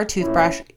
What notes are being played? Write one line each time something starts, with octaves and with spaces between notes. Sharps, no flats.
A#2 A3 C#4 E4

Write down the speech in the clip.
a toothbrush.